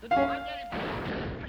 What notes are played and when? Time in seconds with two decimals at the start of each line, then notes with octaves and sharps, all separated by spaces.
0.11 F5
0.16 C#4
0.22 F5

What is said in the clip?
The door. I'll get him.